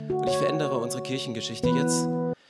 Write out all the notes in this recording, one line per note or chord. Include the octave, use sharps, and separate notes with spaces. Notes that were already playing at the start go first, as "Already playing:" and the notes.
Already playing: D3 A3
F#4
C#5
E3 B3 B4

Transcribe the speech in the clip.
und ich verändere unsere Kirchengeschichte jetzt,